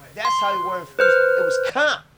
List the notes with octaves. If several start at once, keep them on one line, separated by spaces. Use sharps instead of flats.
C6
B4 C5 F6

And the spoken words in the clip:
Right. That's how it Right, It was it was comp.